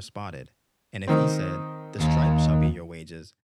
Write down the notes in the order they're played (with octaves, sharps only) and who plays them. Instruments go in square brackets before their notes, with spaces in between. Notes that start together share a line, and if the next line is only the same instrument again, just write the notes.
[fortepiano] D#3 C4
[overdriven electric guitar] D#2